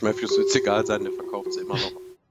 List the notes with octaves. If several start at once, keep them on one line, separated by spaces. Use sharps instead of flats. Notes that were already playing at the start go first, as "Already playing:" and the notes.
F#4
G4
F#4
F#4
F4
F#4
F4
F#4
F#4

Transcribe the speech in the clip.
Matthews wird es egal sein, der verkauft sie immer noch,